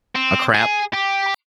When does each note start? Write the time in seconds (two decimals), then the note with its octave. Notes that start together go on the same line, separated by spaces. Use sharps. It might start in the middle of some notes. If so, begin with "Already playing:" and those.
0.16 C4
0.54 G#4
0.93 G4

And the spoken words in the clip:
of crap,